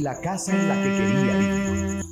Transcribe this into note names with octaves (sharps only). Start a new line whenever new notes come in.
G3